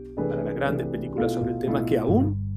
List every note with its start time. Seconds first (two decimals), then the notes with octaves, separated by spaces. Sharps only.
0.17 C3 E3 A3 D4 G#4 B4
0.67 C3 E3 A3 D4
1.17 B2 A3 E4 F4 A4
1.67 B2 A3 E4 F4 A4